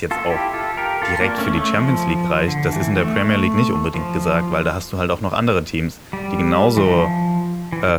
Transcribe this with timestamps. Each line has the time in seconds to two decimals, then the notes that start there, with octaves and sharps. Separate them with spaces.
0.11 F4 A4
0.30 E4 G4
0.53 F4 A4
0.77 G4 A#4
1.02 F4 A4
1.20 A#3 D4
1.38 A3 C#4
1.57 A3
1.75 F3
2.48 D3
2.72 E3
2.97 A3
3.21 A3
3.94 F3
6.13 G3
6.77 E3
6.86 F3
7.72 E3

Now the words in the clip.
jetzt auch direkt für die Champions League reicht, das ist in der Premier League nicht unbedingt gesagt, weil da hast du halt auch noch andere Teams, die genauso äh,